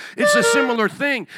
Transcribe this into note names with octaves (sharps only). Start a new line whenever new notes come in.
D5
A#4